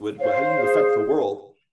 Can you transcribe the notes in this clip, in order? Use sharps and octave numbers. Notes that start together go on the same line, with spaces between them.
C5 C#5 F5
G#4